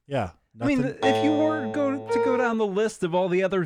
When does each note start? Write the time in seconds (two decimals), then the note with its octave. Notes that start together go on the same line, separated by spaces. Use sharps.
1.03 A2
2.08 A#4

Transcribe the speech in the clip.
yeah. I mean, if you were go to go down the list of all the other